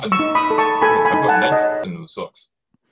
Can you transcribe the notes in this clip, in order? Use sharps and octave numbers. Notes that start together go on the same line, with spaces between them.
C#6 E6
D#4
B5 D#6
A4
A5 C#6
A4 G#5 B5
G#5 B5
D#4
F#5 A5
C#5
D#5